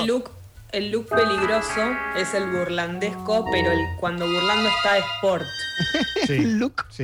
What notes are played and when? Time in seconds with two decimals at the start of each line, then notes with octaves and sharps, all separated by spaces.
1.11 A3 G#4 E5 D#6 G6
1.38 D4 E4 E7
1.69 G#3 C#4 G4
2.90 F#3
3.46 C2 F2 A#5
4.21 F5 B5 D#6 F6
5.41 G6 A#6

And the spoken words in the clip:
el look, el look peligroso es el burlandesco, pero el cuando burlando está de sport. Sí. Look Sí, sí.